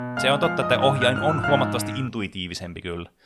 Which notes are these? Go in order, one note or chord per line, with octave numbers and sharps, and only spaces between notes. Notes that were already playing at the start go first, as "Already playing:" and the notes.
Already playing: B2
G#3 F5 F6
F3 F5 F6
D#5 D#6
G#2
D#5 D#6
G#2
F#6
F3 F6
E6
G#2 F5 F6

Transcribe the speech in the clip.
se on totta, että ohjain on huomattavasti intuitiivisempi kyllä.